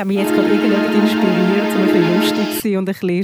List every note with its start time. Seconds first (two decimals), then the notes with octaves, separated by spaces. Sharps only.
0.13 A3 D#4 F4 G#4 A4 F5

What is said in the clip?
haben wir jetzt gerade irgendjemand inspiriert, um ein bisschen lustig zu sein und ein bisschen